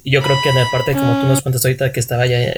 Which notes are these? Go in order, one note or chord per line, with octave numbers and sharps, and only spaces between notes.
B5
C#4